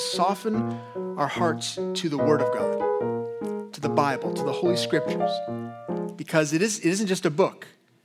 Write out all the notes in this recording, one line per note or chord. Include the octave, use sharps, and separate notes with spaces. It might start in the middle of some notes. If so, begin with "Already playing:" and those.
Already playing: B4
F#3
A#2
F#3
A#2
F#3
A#2 B4 D#5
B4 D#5
G#3 A#4 D5
G#4 B4
A#2 A#4
G#3
A#2 G#4
A#4
F3 G#3
G#4 B4
A#2 A#4 D5
B4 D#5
F3 G#3
D5 F5
A#2
F3 G#3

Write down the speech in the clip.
soften our hearts to the Word of God, to the Bible, to the Holy Scriptures, because it, is, it isn't just a book.